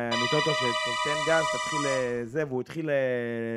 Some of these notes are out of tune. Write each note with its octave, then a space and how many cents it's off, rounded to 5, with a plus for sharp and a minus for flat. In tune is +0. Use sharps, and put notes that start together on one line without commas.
D#5 +0 B5 +0 D6 +0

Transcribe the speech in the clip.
מטוטו, שטוב, תן גז, תתחיל אה, זה, והוא התחיל אה,